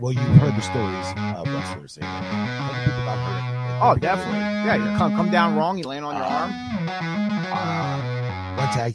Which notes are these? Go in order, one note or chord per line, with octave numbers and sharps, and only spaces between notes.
C#3
B2
G#2
F#2
G#2
C#3
F#2
F#2
F#2
G#2
B2
C#3
B2
F#3
G#3
B3
E3
F#3
E3
G#3
G#3
E3
F#3
F#3
E3
C#3
B2
F#2
G#2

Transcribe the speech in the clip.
Well, you've heard the stories of wrestlers saying that they a couple people got hurt at, at Oh, beginning of their definitely. Yeah, you come come down wrong, you land on your arm. Um, Uh one tag